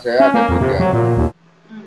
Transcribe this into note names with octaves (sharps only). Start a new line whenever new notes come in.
C#4
A#3
F2
C3
F#3
A#2
D#2